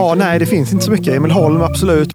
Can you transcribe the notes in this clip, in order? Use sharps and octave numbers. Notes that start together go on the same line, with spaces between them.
F3 A#4
A2
B4
A2
F3 C#5
F3
D5
A2
C#5
C#3 D5
E2
F3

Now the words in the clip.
Ja, nej, det finns inte så mycket. Emil Holm, absolut.